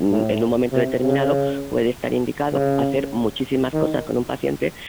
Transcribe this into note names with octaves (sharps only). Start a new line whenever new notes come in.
A2
C3
C#3
C#3
D#3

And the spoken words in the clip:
en un momento determinado puede estar indicado hacer muchísimas cosas con un paciente